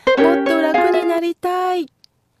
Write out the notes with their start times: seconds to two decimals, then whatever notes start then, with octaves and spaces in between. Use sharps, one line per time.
0.07 C5
0.17 C#4 G4 A#4 C#5
0.46 C#5
0.74 F4 G#4 F5
0.94 E5
1.02 F5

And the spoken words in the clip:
もっと楽になりたい。